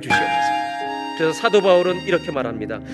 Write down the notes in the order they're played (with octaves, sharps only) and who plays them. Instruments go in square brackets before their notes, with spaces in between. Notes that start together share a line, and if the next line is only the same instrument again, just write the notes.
[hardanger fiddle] F5 A#5 [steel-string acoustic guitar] G#5 [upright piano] G6 G#6 D7
[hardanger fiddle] A#5